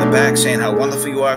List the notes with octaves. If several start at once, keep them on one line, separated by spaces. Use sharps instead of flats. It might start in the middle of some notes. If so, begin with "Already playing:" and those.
Already playing: B2 F#3 A3 D4 A4
A4
G#4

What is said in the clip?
the back, saying how wonderful you are